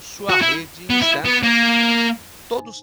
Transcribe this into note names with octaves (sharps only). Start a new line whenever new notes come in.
F#4
E4
B3
E4
B3
A#3